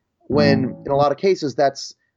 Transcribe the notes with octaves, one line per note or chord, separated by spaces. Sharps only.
A2 E3 C#4
C#3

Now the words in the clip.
When in a lot of cases, that's